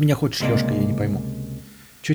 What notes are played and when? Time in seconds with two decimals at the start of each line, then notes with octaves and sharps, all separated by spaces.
0.40 C#2 C3 G#3 A#3 D5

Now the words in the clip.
меня хочешь, Лешка, я не пойму. Что